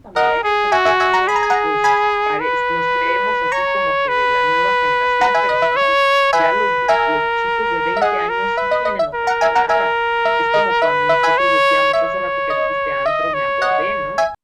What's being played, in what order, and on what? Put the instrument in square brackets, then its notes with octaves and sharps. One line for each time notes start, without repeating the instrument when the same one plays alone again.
[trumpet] A#4 [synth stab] D#5 F#5
[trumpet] G#4
[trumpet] F#4 [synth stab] E5 G#5
[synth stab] E5 G#5
E5 G#5
F#5 A#5
[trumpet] G#4 [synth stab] B5
[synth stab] A#5
G#5
F#5 A#5
G#5 B5
[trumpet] B4
[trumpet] C#5 [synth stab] A#5 C#6
[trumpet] B4
[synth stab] F#5 A#5
E5 G#5
D#5
E5
[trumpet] C#5
[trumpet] B4 [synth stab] E5 G#5
[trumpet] A#4 [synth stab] E5 G#5
[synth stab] E5
[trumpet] G#4 [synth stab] D#5 F#5
[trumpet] A#4
[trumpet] B4 [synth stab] E5
[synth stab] D#5
D#5
E5
[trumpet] A#4
[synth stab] F#5 A#5
E5 G#5
F#5 A#5
[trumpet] A#4 [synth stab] E5 G#5
[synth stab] E5
D#5
[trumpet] B4 [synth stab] E5
[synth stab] E5
E5 G#5
[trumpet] C#5
[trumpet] C#5 [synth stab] E5
[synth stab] D#5
[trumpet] D#5 [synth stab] E5
[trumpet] C#5
[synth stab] D#5 F#5
E5 G#5